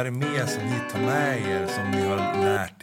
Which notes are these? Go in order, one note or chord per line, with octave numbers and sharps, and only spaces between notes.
D3 B3
B3
G#3 B3
C4
B2 D4
G3 C4
D4
C4
C3 D4
C4
G3
B2 B3
C4
G3
D4
B2 F4
G4
G3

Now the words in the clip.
är det mer som ni tar med er som ni har lärt